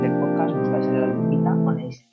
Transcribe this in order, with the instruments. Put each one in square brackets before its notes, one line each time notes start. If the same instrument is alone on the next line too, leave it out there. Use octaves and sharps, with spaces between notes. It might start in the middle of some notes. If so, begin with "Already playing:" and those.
Already playing: [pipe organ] C3 F3 A#3 D4 G4
B2 G3 C4 D#4 G4
C3 E3 A3